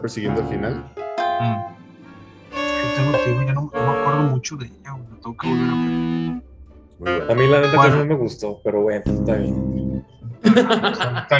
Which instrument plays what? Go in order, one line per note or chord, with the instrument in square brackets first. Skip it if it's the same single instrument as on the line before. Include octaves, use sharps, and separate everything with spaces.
[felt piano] D2 A#2 C#3
G#4 E5 F5
[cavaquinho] F4 G5
[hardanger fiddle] D4 C#5
[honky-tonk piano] C5
[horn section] D3 G3 A#3 [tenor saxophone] A4 [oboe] C#5
[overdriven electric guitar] E3 [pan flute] B3
[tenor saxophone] F3
D3
C#5
G#4
D3
[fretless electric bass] C2 G#2